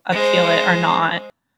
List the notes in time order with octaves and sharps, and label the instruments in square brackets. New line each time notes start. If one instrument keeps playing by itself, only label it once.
[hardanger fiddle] G#3 C5